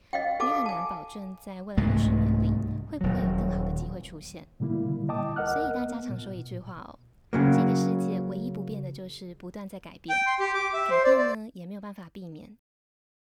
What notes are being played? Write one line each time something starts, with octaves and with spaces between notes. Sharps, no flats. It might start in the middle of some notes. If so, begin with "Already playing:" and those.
D#5 F5 G5
A4 F5 A5 D6
G#5 A5
C2 G#2 G#3 A3
D#1 F#3
A#2 D3 G3 A#3 E4
D#5 G5 A5 D6 D#6
C2 A#4 D#5 F#5 F6 F#6
B3
A#2
C#3 F#3 A#3
G5
C6
G4
D6
E5
C5
D5
D5